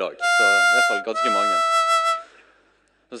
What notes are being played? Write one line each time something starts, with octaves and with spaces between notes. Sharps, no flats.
F5
E5